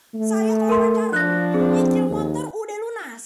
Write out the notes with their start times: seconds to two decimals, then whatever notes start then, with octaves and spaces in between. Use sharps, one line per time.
0.14 A3
0.69 A#4 C6
1.13 F3 D4 F#6 A#6
1.54 C4 G#4
2.10 D#2